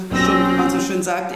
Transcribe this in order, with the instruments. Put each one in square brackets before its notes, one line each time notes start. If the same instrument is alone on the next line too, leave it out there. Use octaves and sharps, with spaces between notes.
[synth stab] B1 E6 A#6 [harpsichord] G2 A#2 [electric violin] C4 [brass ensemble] C#4